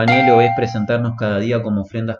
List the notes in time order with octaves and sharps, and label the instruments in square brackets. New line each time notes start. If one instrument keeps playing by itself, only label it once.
[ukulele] F5 G5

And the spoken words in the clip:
anhelo es presentarnos cada día como ofrendas